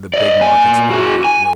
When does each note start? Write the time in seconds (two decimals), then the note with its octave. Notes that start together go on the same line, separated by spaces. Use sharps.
0.14 D5 D#5
0.41 A#2 G#5
0.91 F#4 G#4
1.25 G#5